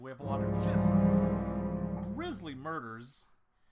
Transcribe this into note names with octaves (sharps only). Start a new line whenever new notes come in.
C2 G#2 E3 F3 G3